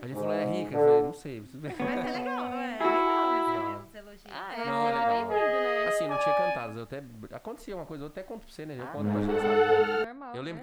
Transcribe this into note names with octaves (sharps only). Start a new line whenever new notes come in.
G#2
D3
B3 C#5
E4 F#4 G#4
A#3
G#4 D#5
D5 G#5
G#2
A4 F#5
F6